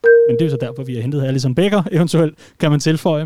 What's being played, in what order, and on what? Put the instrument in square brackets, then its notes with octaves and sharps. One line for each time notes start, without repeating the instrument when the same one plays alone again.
[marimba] A#4 G6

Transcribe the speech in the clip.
men det er jo så derfor, vi har hentet Alison Becker, eventuelt kan man tilføje,